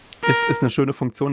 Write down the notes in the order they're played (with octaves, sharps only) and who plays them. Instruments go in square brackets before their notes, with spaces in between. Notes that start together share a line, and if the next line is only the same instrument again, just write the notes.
[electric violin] A#4